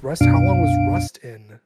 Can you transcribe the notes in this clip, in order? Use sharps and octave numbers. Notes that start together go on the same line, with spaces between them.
C2 F#2 B2 D4 F5 D7